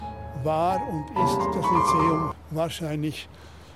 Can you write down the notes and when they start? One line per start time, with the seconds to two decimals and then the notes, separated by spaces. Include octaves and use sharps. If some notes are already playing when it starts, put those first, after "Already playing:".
Already playing: A2 A3 G#5
0.69 G#5 A#5
1.16 E2 C#3 E3 G3 A#3 A5 B5
1.40 A#5 C6
1.63 B5 C#6
1.75 C6 D6
1.88 C6 D6
2.00 C6 D6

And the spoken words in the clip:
war und ist das Lyzeum wahrscheinlich